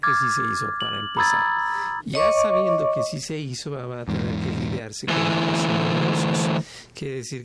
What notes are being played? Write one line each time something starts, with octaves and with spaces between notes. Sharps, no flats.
D6 F6 G#6 A6
F#7
A#5 B5 D#6 E6 G#6 A6
C#5 D#5 C#6 D6
E2 G#2
D2 E3